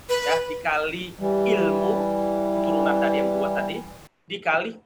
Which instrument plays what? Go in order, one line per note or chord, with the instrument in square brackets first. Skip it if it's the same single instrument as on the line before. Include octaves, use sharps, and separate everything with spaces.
[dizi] B4
[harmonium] E3 G3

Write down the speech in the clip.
ya dikali ilmu ini turunan dari yang dua tadi dikali